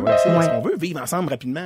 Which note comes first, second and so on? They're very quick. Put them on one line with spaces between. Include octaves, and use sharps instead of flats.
E5 C5 D#5